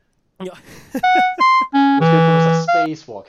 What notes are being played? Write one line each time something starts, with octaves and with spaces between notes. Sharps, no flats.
F#5
C6
C#4
E3
F5